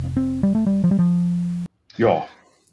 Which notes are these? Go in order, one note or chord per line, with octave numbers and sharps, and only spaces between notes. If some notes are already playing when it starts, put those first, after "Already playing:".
Already playing: F1 C3
C4
G3
A3
G3
F3
G3
F3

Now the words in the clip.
Ne? Ja,